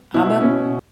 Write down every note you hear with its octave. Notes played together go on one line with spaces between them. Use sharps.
B2 E4
B2 C#4